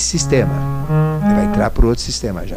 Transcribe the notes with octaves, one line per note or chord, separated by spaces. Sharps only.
C#3
D#3
G#3